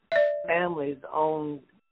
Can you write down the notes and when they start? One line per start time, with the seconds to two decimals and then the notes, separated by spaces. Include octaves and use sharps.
0.12 D5 E5